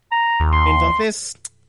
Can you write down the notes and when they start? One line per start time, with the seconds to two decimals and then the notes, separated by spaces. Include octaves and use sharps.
0.11 A#5
0.40 D#2
0.52 D#2 C6